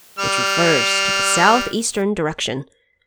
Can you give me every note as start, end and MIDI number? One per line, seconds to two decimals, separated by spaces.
0.19 1.69 55
0.19 1.69 89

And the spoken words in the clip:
which refers to the southeastern direction,